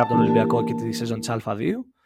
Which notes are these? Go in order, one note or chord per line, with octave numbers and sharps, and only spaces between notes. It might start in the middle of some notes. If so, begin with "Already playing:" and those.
Already playing: A5
E3 A#3 D4 G4